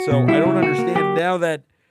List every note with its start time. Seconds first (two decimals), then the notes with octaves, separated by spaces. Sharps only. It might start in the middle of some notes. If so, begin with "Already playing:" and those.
Already playing: F#4
0.11 B2
0.28 G3 E4
0.45 C#3
0.62 A#3 F#4
0.78 A#3
0.95 F#3 G4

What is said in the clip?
So I don't understand now that